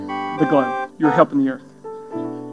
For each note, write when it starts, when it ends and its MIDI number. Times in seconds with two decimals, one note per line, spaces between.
0.08 0.36 67
0.08 0.36 83
0.08 0.36 85
0.37 0.84 67
0.37 0.84 72
0.37 0.84 86
1.03 1.21 58
1.03 1.21 59
1.03 1.21 69
1.03 1.21 71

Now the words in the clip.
the globe, you're helping the earth.